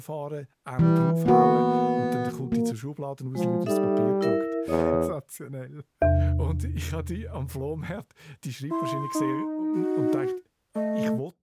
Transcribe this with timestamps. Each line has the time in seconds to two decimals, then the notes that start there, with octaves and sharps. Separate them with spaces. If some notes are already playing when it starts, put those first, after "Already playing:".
0.79 E3 G3
1.26 A#3 B3 F#4
2.52 A#3
3.35 F3 G#3
3.66 G3 D#4 A4 E5
4.21 E4 A#4 E5
4.68 E2 C#5 D#5 D#6
6.02 E2 C3
8.71 E4 C6
9.15 D#4
9.74 F#4
10.75 A3 D#5